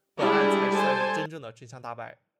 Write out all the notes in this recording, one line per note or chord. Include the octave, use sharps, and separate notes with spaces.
G3 G#3 D4 E4 G4 G#4
A4 C5 G#5 A5